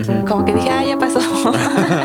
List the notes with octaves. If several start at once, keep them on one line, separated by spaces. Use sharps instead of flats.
G3
G3
F2
F2
E4
C#4
E4
E4
C#4
E4
C#4
E4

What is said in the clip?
Como que dije, ah, ya pasó.